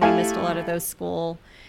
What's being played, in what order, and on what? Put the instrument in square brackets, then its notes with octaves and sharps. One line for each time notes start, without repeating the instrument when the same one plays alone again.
[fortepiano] A3 E4 G4 F5 G#5